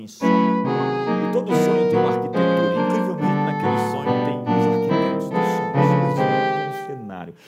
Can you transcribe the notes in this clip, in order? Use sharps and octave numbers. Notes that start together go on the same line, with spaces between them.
F#3 A3 C#4 E4 B4
C3 D#3 F#3 G#4
F#3 A#3 D#4
D#3 F#3 B3 E4 A#4
A#2 F#3 B3
F3 G#3 C#4 C5
F#3 A#3 D4
D3 G3 B3 D4 A4
A2 F#3 B3
B2 G3 B3 D4
A#2 F#3 B3 D4 A#4
D#3 G3 C4 E4
F3 G#3 B3 A4
C#3 F3 A3 D4 B4
D#3 G#3 C4 G4